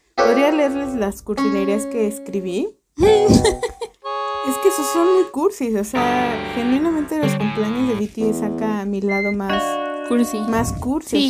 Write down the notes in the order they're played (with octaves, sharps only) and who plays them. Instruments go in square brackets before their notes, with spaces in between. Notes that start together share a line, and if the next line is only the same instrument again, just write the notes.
[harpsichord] F4 G4 A4 B4 C#5 D5
C#4 C#5
[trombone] B2 [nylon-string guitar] F#5 G5
[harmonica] G#4 C#5
[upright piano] D2 G2 F#3 [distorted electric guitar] G4 A#4 [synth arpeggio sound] A#5 D#6 E6
[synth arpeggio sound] D3 G3 [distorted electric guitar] C4 D4 [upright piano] C#5
[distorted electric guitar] A2 [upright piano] G#5
[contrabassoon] E2
[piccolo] C7
[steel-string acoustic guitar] D4 [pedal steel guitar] F#4 [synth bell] D#5 F5